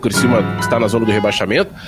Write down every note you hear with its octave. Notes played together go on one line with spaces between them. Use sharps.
G#2 C#3 E3 F#3 G#3 F4 F6
B5 F#6
G#4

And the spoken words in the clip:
Criciúma está na zona do rebaixamento,